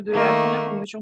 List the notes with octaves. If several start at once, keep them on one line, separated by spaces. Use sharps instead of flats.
D#3 A3 A#3